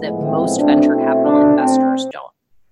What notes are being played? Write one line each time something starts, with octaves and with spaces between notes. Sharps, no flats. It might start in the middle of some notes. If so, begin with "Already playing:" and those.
Already playing: A2 F3 G#3 B3
C4 E4
B2 A3 C4 D4
C4 E4
D4
C4